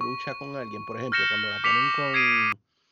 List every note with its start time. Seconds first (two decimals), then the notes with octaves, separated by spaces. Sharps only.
0.01 C#6
1.12 F6 G6 A#6 C#7 E7 G7
1.64 D6 B6 C#7 F7
2.13 D#6 G#6 C7 D7 D#7